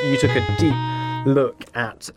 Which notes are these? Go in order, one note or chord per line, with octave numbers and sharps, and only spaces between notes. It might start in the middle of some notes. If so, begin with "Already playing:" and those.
Already playing: B4
G#2
B2 G#4
F#2
G#2
G#2
B2 D#4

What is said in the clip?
you took a deep look at